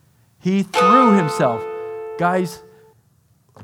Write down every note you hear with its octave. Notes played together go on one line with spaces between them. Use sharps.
F4 A4 B4 D#6